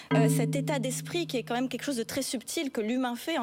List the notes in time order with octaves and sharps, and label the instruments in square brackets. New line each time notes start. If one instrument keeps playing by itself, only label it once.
[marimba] D#3 C4 C#4 A4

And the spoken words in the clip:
cet état d'esprit qui est quand même quelque chose de très subtil que l'humain fait